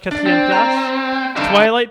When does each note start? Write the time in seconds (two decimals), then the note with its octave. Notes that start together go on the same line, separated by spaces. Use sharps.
0.11 D4 D5
0.26 C4
0.52 D5 A#5
1.36 G2 C3 D4 D#4 A4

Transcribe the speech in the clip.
4e place. Twilight